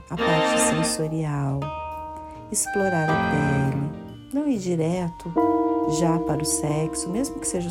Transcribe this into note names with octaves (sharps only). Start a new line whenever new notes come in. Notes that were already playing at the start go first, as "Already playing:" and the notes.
A#3 C4 D#4 D#5 A5
D#4
G5
F2 A2 D#4 E4 G4
D#4 E4 A#4 F5 B5